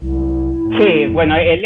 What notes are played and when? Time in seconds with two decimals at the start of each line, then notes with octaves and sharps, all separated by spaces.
0.02 C2 F#3 E4
0.65 A2
1.08 G1 F2 F#3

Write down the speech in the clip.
Sí, bueno, el